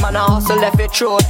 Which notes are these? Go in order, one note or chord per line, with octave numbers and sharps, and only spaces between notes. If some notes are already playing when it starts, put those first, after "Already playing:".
F#2
G#3
F3 B5
A#5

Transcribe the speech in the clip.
Man, I hustle left it throat.